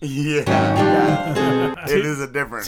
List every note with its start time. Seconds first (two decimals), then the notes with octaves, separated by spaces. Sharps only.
0.46 F2 G#2 D#3 F#3 C#4
0.76 D#3 F3 G3 A3 D4
1.08 C5 F5
1.35 C4 G#4 A4 C5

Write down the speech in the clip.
Yeah, yes, it is a difference.